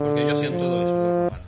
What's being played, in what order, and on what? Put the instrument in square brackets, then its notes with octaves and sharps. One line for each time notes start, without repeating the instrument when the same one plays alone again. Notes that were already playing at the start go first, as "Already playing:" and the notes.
Already playing: [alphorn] D3
F3